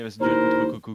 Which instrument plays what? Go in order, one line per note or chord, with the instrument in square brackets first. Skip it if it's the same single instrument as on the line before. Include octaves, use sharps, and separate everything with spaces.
[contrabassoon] D#2 [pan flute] E4 [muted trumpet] A#4 [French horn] C5